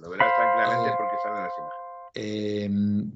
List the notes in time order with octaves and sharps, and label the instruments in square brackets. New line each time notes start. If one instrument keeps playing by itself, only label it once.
[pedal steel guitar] C5 F5 B5